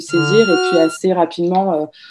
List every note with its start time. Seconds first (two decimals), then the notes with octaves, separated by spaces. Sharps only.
0.11 D3 F6
0.46 F#4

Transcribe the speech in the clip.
saisir, et puis assez rapidement,